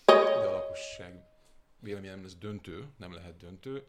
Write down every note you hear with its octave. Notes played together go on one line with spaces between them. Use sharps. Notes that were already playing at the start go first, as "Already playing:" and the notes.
C#5 D#5